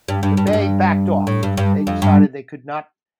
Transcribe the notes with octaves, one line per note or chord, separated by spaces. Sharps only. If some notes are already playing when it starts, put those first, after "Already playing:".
G2
G2
G2
F2
G2
A2
G2
G2
F2
G2